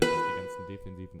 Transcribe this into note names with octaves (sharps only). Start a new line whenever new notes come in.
B4